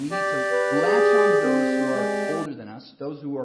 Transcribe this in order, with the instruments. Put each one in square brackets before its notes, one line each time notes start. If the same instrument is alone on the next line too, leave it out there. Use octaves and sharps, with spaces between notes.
[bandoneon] G4 D5
[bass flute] B4
G#4
C4
G#3